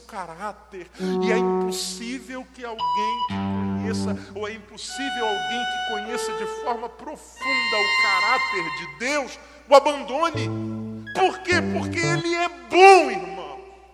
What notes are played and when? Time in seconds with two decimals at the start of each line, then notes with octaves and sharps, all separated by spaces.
1.01 F#3
2.81 B5
3.30 G2
4.92 F#5
6.09 A4
7.41 A#5 C6
10.34 A2
11.07 G#6
11.52 G2
12.03 D3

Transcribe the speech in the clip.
caráter. E é impossível que alguém que conheça, ou é impossível alguém que conheça de forma profunda o caráter de Deus, o abandone. Por quê? Porque ele é bom, irmão.